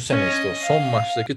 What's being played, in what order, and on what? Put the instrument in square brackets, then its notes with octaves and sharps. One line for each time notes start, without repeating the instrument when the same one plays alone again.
[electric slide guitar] C#4 [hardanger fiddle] D#5
[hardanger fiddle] F5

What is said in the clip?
sene işte o son maçtaki